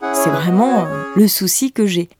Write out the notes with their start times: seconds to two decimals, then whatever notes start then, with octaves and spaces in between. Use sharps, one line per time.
0.02 C#4 E4 G#4 F#5
0.17 C#5
0.32 B4
0.46 B3 F#4 D#5
0.68 C#5
0.76 D#5
0.84 C#5
0.89 C#4 G#4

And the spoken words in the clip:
C'est vraiment euh, le souci que j'ai.